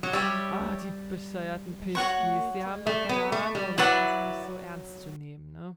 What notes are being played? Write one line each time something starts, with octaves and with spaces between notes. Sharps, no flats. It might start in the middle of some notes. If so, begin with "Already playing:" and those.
F#3
G3 G4 C#5 E5
F#4 C#5 F#5 C#6
A3
B3
A3
G3
F#3 E4 B4 D5 F#5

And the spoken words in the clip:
bisschen, ah, die bescheuerten Piffkis, die haben doch keine ja. Ahnung. Also nicht so ernst zu nehmen, ne?